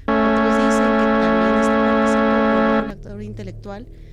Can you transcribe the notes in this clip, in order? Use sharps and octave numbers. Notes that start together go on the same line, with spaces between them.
A3 C#4